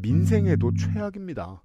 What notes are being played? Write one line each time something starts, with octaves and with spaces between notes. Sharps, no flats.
G2 E3 A3 C4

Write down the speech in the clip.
민생에도 최악입니다.